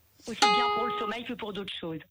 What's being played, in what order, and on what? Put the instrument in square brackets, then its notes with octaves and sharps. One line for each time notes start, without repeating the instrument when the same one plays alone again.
[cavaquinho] G#4